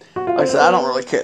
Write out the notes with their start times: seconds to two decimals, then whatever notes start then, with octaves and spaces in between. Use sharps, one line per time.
0.16 F#4
0.27 F4
0.38 C4
0.49 C4
0.60 B3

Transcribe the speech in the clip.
like I said, I don't really care.